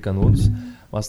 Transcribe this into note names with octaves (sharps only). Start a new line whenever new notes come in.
G#2
G#3
C#4
G#2
B3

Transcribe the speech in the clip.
Canudos, mas